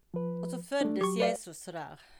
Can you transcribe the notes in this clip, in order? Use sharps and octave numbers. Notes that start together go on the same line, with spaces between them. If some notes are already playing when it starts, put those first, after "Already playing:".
F3 B4
A3 D4
F#3 G4 C#6
B4 D5 F5